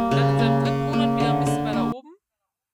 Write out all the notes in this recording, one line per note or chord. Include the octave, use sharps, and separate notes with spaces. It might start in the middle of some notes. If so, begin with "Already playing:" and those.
Already playing: G3 A#3
C#3
A#3
C#3
A#3
D3
D3
A#3